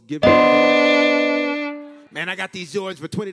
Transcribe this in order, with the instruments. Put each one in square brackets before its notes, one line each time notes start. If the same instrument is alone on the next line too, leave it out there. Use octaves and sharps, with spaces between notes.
[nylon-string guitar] B3 C5 [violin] D4 [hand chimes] D#5